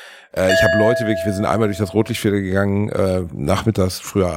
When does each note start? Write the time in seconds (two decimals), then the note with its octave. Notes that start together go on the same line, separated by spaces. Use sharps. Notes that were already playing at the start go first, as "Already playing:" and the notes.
0.49 E5 G#6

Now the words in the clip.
Äh, ich habe Leute wirklich, wir sind einmal durch das Rotlichtviertel gegangen, äh, nachmittags, früher